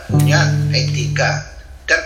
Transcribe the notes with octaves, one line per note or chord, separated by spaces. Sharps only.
G#2 D3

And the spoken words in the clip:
punya etika dan